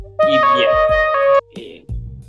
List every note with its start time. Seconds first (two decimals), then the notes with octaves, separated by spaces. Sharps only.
0.19 D#5
0.32 D#5
0.43 C#5
0.67 D#5
0.90 D#5
1.14 C#5